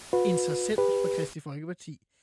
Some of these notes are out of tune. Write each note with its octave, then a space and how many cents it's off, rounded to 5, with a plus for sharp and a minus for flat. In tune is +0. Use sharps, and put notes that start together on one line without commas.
F#4 -45 B4 +0
G4 +30 B4 +0